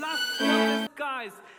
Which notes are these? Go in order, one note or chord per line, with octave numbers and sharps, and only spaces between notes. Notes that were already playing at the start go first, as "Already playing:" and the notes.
F#6
A3 C#4 E4 A4 G6